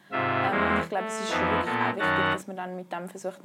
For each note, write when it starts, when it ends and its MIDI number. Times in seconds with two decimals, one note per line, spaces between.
0.12 0.47 44
0.12 0.47 48
0.12 0.47 65
0.12 0.47 76
0.51 0.80 40
0.51 0.80 56
0.51 0.80 58
0.51 0.80 60
0.96 1.29 57
1.30 1.61 41
1.30 1.61 52
1.30 1.61 53
1.30 1.61 59
1.30 1.61 63
1.66 1.90 46
1.66 1.90 59
1.66 1.90 69
1.66 1.90 70
1.99 2.33 42
1.99 2.33 51
1.99 2.33 61
1.99 2.33 78
1.99 2.33 81
1.99 2.33 94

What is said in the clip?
Ähm, und ich glaube, es ist wirklich auch wichtig, dass man dann mit dem versucht,